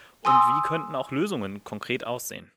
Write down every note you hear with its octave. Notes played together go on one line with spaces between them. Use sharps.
G#5 C6 D#6 E6